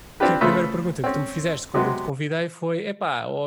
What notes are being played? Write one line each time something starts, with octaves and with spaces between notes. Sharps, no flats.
C4 D4 F4 G4 B4
C#3 A3 F4 B4 C5 E5
C4 C#4
C3 F#3 G#3 B3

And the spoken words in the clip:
que a primeira pergunta que tu me fizeste quando eu te convidei foi: epá, ó